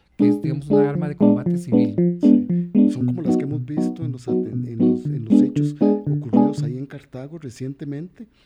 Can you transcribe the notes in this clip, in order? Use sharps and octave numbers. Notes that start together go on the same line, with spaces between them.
G#3 D4 G#4
D#3
G#3 D4 G#4
F3
G#3 B3 D4
F3
G#3 B3 D4
F3
G#3 B3 D4
F3
G#3 B3 D4
B2
F#3 B3 D#4 F#4
B2
F#3 B3 D#4 F#4
B2
F#3 B3 D#4 F#4
B2
F#3 B3 D#4 F#4
D3
G#3 B3 D4 G#4
D3
G#3 B3 D4 G#4
D3
G#3 B3 D4 G#4
D3